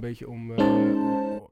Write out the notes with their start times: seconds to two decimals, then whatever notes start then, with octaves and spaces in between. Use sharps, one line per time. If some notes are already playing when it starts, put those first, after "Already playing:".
0.58 G#3 C#4 D#4 C5 A5